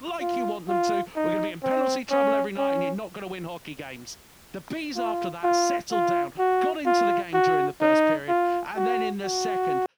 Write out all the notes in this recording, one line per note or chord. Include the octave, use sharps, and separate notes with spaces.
F4
F4
D#4
C4
C#4
C#4
F4
F4
F4
F#4
F4
F#4
D#4
F4
F#4
F#4